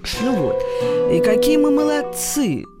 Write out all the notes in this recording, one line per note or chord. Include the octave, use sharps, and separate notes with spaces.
F#4 B4 C5
E3 B3 D4
F#4